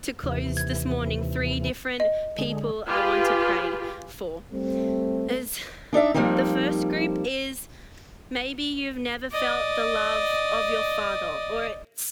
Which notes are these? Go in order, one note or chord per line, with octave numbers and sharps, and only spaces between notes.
D#2 C3 E3
G#6
D#5
D3 G#3
F4 G4 G#4 B4
G3 A3 C4
D4 D#4 D5 E5
F3 G3 A3 A#3 C4 D#4
D5 D#5